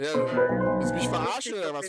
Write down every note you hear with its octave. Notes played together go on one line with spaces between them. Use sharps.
B2 C5
B2
B4
B1
C5
B1
B2
B2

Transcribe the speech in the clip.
Ja, von daher. willst du mich verarschen oder was?